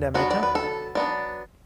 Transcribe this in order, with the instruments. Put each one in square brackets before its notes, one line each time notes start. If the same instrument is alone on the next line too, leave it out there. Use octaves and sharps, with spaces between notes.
[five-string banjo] F#3 B3 D4 F#4
D5
B4
A4
F#3 B3 D4 D5